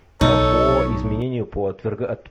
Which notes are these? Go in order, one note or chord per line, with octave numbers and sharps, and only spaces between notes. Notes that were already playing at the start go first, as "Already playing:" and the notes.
B1 B2 D#4 A4 C#5